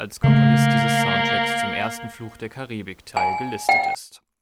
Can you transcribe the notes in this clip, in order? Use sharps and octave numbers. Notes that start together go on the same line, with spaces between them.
C#3 A3 A#3
G#5
G5